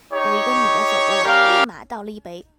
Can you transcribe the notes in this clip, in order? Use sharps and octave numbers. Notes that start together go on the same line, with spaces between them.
D#4 G4 C#5
G3 C#4 G4 A#4 F5